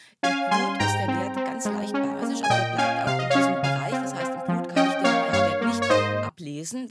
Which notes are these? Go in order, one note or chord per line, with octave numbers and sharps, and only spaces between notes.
C#4 F5 G#5
G3 G#5 C6
G#2 G5 A#5
C4
C4
G#3
C#4
A#3
G#5
A#2 D#5 G5
C#4 F5 G#5
C3 F5
D#5
C#4 C#5 F5
C#3 F5 G#5
C4
C4
F3
C#4 D#5 G5
A#3 C#5 F5
G2 C#5 F5
A#3
C#5
G#2 C5 D#5